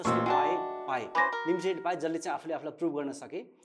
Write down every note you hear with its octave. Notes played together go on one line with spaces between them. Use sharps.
A1 A#2 F3 C4 C#6 E6
G#3 A3 D4 F#4 G5 A5
E3 C#4 C5 B5 D6 A#6
A#4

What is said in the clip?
जसले पाए पाए। लिमिटेड पाए जसले चाहिँ आफूले आफूलाई प्रुभ गर्न सके।